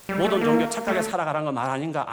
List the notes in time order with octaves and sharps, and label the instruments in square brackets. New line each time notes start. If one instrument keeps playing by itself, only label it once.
[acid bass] G3
A3
A#3
A3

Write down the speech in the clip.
모든 종교 착하게 살아가라는 거말 아닌가?